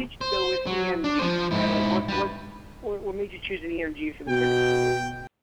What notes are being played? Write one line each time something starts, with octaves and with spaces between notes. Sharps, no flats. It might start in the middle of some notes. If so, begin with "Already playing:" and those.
C5
F#3
D4
F3 C5
G#2 E4
G3 B4
B2 G5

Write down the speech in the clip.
did you go with EMGs? Right? Like what what what what made you choose an EMG for the pickups on these?